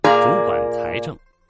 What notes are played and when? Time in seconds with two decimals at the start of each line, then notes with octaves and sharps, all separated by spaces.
0.04 A#2 A#3 G#4 D5 A#5